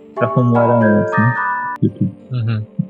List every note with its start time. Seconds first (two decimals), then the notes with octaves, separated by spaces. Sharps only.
0.16 G4 E5 G#5 C#6
0.55 D#5 F#5 G#5 A#5 B5 F6
0.80 F4 A4 C#5 D#5 G6 G#6
1.12 A#5 D6 D#6 G6 A6 A#6
1.35 B5 D6 F#6 A6